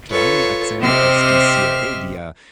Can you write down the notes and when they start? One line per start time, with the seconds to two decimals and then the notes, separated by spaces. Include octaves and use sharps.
0.11 F4 A4 B4 C#5
0.82 C3 C4 G4 D#5 E5 F6